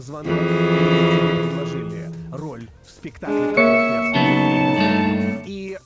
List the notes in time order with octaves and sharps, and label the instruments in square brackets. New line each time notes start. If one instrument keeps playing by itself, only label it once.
[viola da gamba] F2 E3 G#4
[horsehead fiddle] G#3 D4
[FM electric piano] A#3 C#5 C#7 [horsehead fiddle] E5
[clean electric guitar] C#3 F#3 B3 [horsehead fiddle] D#4 A5
[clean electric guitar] G2 A3